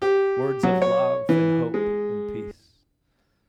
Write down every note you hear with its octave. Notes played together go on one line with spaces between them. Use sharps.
G4
F#3
C#5
E3
G#3